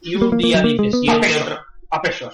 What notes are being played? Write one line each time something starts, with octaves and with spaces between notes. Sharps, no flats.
A#3
A#3
A#3
F#3
A#3
G#3
B3
A#3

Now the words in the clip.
Y un día dice A siete, pesos. otro, A pesos.